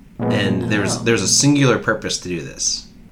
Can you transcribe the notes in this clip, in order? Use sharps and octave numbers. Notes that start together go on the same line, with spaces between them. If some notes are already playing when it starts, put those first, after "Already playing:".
A#2 F3 G#3 B3